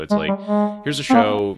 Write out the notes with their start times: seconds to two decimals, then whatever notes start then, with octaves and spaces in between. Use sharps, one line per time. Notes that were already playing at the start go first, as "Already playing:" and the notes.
0.11 G#3
0.28 G3
0.44 G#3
1.10 C4
1.15 A#3